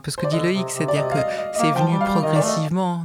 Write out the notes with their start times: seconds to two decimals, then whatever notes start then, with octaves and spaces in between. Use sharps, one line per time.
0.18 C5
0.24 D5
0.32 D3 D#5
0.53 C3
0.75 C3
0.88 D5
0.95 C3 D#5
1.12 F5
1.17 D#5
1.37 D#5
1.55 D#5
1.59 A#3 F5
1.75 F3 G5
1.81 A5
1.91 G3
2.01 F5
2.07 G3
2.22 D#3 D#5
2.36 D5
2.43 A3 D#5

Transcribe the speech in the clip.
peu ce que dit Loïc, c'est-à-dire que c'est venu progressivement.